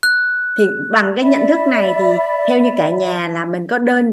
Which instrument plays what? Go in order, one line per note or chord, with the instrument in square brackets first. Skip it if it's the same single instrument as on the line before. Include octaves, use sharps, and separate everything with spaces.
[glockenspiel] F#6
[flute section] D5 E5 B5